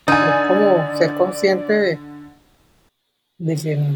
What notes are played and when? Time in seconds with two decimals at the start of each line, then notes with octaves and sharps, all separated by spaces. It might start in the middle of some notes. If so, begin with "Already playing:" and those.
0.08 D3 D#4 D5 G#5